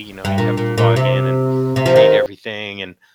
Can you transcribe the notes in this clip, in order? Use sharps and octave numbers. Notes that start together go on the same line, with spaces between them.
G2
A#2
A#2
A#2
C3
C3
F3
D#3